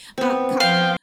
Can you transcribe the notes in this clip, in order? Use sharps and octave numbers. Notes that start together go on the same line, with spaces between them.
B3 C4
F3 F5 G5